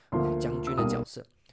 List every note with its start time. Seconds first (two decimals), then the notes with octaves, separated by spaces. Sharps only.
0.12 D2 D3 F3 A#3 C6
0.67 E6
0.78 B1 B2 G3 A#3 D#6